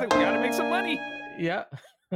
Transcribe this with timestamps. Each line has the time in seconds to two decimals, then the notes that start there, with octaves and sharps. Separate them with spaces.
0.11 A#3 D4 C5 E5 G#5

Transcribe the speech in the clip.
like, we got to make some money. Yeah,